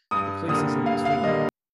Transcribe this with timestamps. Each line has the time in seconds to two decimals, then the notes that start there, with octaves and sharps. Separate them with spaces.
0.11 G2 D#6
0.48 D3 G3 A#3 D#6
0.86 G2 F5
1.05 F5
1.23 D3 G3 A#3 D#5